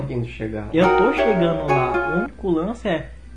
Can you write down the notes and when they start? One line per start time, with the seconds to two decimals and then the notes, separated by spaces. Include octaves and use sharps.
0.81 D#4 F#4 A#4 G5
1.17 D4 G4 C#5 E5
1.68 F#4 G#4 C#5 G#5
1.94 F4